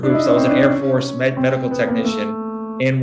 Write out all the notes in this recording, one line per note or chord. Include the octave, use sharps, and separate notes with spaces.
D4
E4
D#4
C#4
C4
D4
C#4
C4
B3
A#3
A3